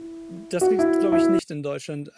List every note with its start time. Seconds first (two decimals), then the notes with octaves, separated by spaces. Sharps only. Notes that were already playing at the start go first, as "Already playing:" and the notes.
Already playing: E4
0.61 F#4
0.79 E4
1.12 E4